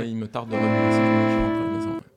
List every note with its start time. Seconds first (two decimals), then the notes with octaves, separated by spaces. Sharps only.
0.53 A2 A3 C4 D4 E4